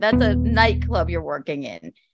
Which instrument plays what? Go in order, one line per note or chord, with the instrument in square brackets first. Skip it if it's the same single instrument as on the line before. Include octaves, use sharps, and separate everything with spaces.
[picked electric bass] D#1 B3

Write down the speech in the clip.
That's a nightclub you're working in.